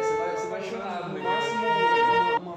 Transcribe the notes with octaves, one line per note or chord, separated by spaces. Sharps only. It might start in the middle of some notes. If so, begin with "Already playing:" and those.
Already playing: A4
A#4
A#4